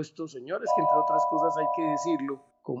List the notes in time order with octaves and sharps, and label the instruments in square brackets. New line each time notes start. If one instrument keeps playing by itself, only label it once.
[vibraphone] D5 D#5 F5 F#5 B5